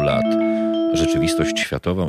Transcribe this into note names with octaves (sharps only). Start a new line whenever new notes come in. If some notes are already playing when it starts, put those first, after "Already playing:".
Already playing: E5
A3
E4
A3
E4
E4
E4
E4
E4
A3